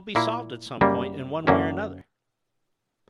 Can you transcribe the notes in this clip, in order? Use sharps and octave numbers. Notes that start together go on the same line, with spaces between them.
A#2 A#3 E4
F#2 C#3 G3 A#3
F#2 D3 A#3 C#4